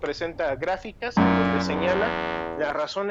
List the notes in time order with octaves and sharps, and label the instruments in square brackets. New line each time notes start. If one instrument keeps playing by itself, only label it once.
[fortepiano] F#2 [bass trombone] A#2
[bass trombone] E2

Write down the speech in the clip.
presenta gráficas en donde señala La razón